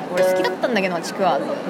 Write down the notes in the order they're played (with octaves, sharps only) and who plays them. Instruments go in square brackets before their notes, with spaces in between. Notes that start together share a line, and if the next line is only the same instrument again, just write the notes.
[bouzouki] F#3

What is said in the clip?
俺好きだったんだけどなちくわーず。